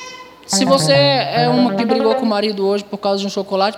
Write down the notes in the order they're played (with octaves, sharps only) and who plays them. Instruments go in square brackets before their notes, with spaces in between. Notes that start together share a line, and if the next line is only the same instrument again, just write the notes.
[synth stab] G3
F3
D#3
C#3
D#3
D#3
G3
G3
A#3
C4
C#4
C4